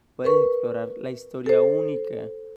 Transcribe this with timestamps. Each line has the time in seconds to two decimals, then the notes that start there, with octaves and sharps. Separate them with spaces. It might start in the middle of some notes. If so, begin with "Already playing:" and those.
0.24 A#4 B4 C#6
1.46 A4 C5